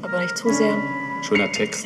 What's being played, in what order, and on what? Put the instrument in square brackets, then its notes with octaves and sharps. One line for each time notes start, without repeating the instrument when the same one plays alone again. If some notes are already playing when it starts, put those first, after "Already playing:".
[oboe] A#4
[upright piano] C#3 C#4 D4 [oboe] B5
[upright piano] C7 C#7 F7
F7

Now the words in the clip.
Aber nicht zu sehr. Schöner Text.